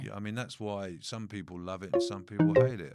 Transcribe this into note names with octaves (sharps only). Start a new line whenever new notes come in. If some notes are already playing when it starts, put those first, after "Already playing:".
F4 C#5
E3 D#4 F#6
B2 G4 C5 A#6